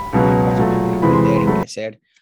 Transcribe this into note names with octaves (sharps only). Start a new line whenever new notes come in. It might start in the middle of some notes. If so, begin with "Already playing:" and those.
Already playing: B5
C#2 B2 F#3 B3
A#2 F#3 A3
E2 C3 E3 G#3 B5
C6
B5
C6
F#3 A3 B5